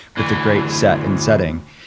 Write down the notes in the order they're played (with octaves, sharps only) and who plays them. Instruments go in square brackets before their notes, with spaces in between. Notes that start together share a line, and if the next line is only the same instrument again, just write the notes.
[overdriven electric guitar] D2 E3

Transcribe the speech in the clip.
with the great set and setting.